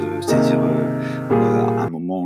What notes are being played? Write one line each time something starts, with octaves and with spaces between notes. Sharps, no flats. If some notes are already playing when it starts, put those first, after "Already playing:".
Already playing: G2 F3
C3 D#3 A#3 D#4 G#4
A#2 G3 A#3 F4 G#4